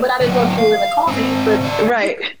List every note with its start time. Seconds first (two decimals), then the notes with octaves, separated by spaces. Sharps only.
0.20 D3 F#3
0.58 F5
1.07 G#2 C4
1.61 C#3 D5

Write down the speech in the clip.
but I didn't know if you were going to call me. But Right.